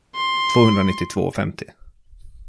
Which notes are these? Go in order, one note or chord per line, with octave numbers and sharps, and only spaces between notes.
C6